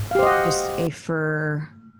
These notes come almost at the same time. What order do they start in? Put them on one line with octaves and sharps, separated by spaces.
F5 G4 C5 D#5 F#5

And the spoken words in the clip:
just a fur,